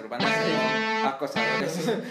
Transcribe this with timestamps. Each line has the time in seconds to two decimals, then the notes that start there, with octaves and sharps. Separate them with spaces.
0.20 G3
0.25 A3
1.36 A3